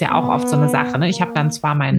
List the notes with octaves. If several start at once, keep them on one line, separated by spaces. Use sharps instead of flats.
B3
A#3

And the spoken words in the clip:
ja auch oft so eine Sache, ne? Ich habe dann zwar meinen